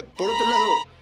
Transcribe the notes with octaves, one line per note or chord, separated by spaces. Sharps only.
A#5 B5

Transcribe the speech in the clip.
Por otro lado,